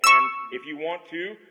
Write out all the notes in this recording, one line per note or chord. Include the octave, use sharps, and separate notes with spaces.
C#6 E6